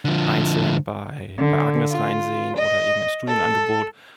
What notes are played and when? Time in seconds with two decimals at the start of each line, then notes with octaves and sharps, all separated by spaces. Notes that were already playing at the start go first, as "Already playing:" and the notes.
0.05 D3 F3
1.37 D3
1.90 F4
2.57 D#5
3.27 A4